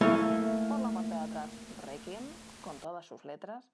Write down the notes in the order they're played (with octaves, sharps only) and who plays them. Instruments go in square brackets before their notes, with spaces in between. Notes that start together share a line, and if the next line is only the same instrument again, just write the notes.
[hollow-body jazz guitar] A3 A#3 E4 A4 G#5